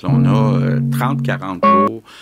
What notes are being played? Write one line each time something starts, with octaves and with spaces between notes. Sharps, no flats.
C#3 A#3
G#3 C#5 C#6